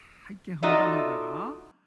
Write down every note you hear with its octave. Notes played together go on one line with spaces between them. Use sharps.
D#4 F4 F#4 A4 D5 E5